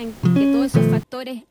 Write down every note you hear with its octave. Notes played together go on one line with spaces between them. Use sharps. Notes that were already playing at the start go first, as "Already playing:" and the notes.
C3 F3
C#4
B2 D#3 F3 A3